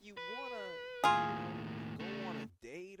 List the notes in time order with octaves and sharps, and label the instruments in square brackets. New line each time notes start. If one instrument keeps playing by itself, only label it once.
[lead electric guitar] B4
[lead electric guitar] D#2 A2 [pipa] F4 G#4
[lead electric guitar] C#3 A3